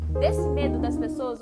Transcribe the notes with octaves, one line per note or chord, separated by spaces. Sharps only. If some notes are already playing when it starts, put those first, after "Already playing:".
Already playing: D#2
D#3
G#4 C5
D#3
F4 G#4
D#2
B3 D#4 G4
B1 D4 F4
B1 D#4
D4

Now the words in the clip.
Desse medo das pessoas?